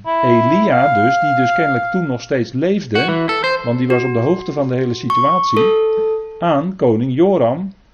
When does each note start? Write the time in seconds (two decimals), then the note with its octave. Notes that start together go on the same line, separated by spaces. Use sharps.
0.06 E4
0.73 F5
2.95 F#4
3.08 E3
3.29 A4
3.44 C5
3.90 F#4
5.10 C#6
5.57 A4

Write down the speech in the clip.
Elia dus, die dus kennelijk toen nog steeds leefde, want die was op de hoogte van de hele situatie, aan koning Joram,